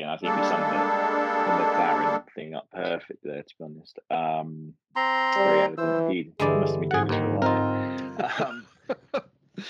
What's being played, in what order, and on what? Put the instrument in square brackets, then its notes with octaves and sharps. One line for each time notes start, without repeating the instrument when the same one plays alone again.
[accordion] G3 G#3 A#3 D4 A4
[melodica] C4 A#5 C6
[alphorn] G3
[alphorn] E3 [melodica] C5 E6
[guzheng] G2 D3 E3 [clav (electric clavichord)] G#3 D5 [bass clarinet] G#4
[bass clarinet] G#2 [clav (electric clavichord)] G#4 F#5
[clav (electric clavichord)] D#2 D#3
[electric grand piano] C4 D#5 [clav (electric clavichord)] F4 A#4